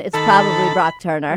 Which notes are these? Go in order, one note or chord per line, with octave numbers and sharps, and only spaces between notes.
D#3 A4 A5 B5